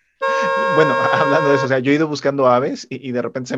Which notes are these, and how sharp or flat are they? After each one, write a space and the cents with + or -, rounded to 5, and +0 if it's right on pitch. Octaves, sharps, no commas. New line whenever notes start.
A#4 +0 C#5 -45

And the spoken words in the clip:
Bueno, hablando de eso, o sea, yo he ido buscando aves y, de repente se